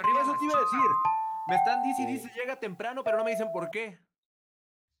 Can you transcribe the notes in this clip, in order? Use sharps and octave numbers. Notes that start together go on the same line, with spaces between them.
C6
D#6
C6
A5
F#5
G5
E5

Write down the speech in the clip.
Arriba Eso te iba a decir. Me están diciendo y dice llega temprano, pero no me dicen por qué.